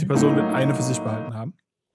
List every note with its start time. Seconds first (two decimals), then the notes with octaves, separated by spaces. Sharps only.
0.14 A2 F#3 A#3 D#4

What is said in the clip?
die Person wird eine für sich behalten haben.